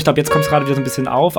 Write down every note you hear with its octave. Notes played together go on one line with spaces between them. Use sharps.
A#4 C#5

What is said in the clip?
Ich glaube, jetzt kommt es gerade wieder so ein bisschen auf.